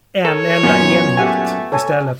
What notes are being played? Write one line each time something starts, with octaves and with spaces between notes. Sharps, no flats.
A4 A#4 C#5
F#2 A#2 B3 C#4
A3 G4 F#5 G#5
A4 C#5 G#5